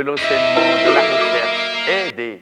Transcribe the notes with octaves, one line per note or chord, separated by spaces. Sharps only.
E2 D#5 E5
C4 E4 B4
A#3 F#4 A4 D6
B5 D6